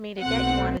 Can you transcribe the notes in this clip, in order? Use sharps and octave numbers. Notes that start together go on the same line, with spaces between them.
B1 B2 A3 C4 F#5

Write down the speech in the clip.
me to get you on a